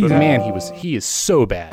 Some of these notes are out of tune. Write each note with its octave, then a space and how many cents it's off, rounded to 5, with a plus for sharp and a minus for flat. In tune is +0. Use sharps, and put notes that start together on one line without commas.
F3 -5 D5 +15 G5 -10